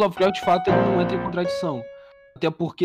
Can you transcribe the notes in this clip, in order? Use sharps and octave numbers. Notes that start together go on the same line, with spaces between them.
F#5
F#5
A#1 A#2 F3 C4 F5
C#5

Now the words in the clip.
Lovecraft, de fato, ele não entra em contradição. Até porque,